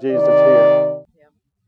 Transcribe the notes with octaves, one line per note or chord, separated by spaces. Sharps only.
C3 D#3 D5